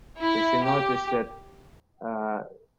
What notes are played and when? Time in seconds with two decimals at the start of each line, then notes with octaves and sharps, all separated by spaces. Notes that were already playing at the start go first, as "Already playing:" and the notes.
0.21 E4
0.65 G4